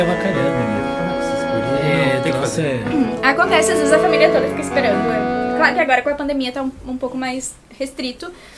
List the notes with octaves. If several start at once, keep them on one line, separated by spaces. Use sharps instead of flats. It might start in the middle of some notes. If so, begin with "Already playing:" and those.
Already playing: A2
E3
E3 C#4
E2
C#3
E2
E3
E2
E3
E2
C#3
E2
E3
E2
F#2 B3
E3
A3
E3
F#2 A3
F#2
E3
E3
F#2
C#3
F#2 B3
E3
F#2
A2
E3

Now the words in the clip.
avacalhando, né? Ah, essas gurias É, não tem que troço fazer. é. Acontece, às vezes a família toda fica esperando. É claro que agora com a pandemia tá um, um pouco mais restrito.